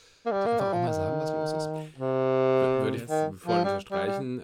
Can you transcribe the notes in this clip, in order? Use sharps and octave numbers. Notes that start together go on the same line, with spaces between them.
A#3
G3
A#3
G3
F3
D#3
C3
D#3
F3
G3
G3
G3